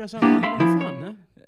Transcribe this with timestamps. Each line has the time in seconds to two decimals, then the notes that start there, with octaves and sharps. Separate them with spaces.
0.22 A#3 B3 D4 E4 G4
0.43 E5 F5 B5 C6
0.60 F3 E4
0.81 C#5